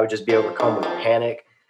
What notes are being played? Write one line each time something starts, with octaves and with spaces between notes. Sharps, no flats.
F3
D#3
F3